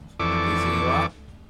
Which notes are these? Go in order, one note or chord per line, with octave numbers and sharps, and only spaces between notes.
F2 E3 A4 D5 C#6 D6